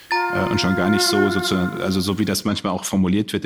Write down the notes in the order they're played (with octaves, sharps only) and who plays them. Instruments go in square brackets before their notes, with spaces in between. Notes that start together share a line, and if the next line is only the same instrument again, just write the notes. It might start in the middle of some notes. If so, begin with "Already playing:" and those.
[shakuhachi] F4 [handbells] A#5 A6